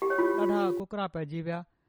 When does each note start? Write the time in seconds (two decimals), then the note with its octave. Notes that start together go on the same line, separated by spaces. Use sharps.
0.02 G4
0.10 C#5
0.19 F4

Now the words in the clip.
ॾाढा कुकरा पइजी विया